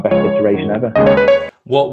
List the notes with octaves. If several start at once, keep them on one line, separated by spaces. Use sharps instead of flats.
C#2 C#3 F3 G#3 C#5
F#2 D#3 F#3
D#2 C#3 G#3 D#5
C#5
B4
C#5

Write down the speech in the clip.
best iteration ever. What